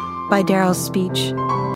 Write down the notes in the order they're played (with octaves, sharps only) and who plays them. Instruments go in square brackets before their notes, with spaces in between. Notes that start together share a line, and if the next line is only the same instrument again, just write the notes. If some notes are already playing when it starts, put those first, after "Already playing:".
Already playing: [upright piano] F2 C6 D6
E3
F1
C3
C6
C3 B5 C#6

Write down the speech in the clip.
by Darrow's speech.